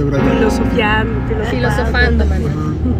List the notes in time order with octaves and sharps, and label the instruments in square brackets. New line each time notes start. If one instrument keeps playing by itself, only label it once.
[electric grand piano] C#3 F#3 G#3 A#3 C4 C#4